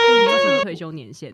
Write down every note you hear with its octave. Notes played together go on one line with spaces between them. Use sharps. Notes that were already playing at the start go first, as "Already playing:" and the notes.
Already playing: A#4
C#5